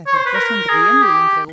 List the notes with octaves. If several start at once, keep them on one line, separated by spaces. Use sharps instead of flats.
C#5
C5
B4
A#4
G#4
G4